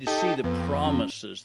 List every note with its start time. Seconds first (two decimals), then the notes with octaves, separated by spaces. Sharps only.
0.07 D#4 G4 A4
0.44 F2 B3 B4
0.85 C#4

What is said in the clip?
to see the promises